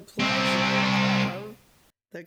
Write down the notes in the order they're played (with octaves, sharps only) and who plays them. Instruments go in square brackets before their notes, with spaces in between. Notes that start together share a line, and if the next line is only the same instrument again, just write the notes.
[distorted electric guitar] C2 C4